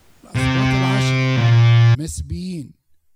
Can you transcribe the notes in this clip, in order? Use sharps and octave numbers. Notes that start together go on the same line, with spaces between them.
C3
A#2